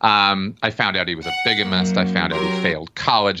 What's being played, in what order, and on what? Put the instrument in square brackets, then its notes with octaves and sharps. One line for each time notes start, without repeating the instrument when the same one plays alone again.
[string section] F#5
[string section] F#2 [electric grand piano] A#3
[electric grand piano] F#3 G4 C6 [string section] A#4